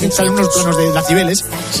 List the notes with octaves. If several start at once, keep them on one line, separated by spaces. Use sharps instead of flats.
B4
C#5
B4
C#5
F#5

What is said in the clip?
de- salen unos planos de las cibeles,